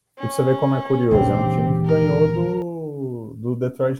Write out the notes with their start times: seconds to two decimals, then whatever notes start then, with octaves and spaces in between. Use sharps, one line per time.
0.18 C#4
1.11 D#1 C#2 D3 E3 C4 G4
1.86 A#4